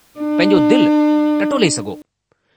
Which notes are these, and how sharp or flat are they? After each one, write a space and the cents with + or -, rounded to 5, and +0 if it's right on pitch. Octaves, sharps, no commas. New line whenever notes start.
D4 +40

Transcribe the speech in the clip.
पंहिंजो दिलि टटोले सघो